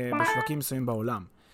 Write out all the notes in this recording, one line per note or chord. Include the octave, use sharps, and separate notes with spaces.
D4
E4
A4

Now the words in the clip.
בשווקים מסוימים בעולם.